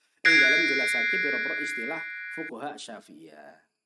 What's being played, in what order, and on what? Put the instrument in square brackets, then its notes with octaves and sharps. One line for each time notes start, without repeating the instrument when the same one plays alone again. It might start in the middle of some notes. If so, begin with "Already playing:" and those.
[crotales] F#6 G#6 A#6 C7 D7